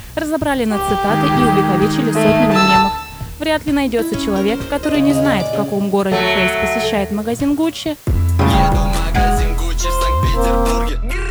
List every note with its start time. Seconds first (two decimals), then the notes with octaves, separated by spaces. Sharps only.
0.72 G4
1.09 D#3 G#3
2.16 A3
2.52 A5 E6
3.99 E4
4.14 C#4
4.36 A#4
4.48 C5
4.61 C5
4.83 D#5
4.94 C#3
5.10 G#3
5.25 D5
5.40 D6
5.53 C#3
6.12 F#3 A3
8.39 C#2 A2 C#3 G3 G4
9.15 G#3 F#4
9.84 C5
10.35 A#3 C4